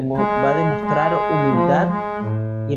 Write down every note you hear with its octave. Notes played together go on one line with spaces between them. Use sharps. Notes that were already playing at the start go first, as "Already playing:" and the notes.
G#3
G#3
F3
G#3
A2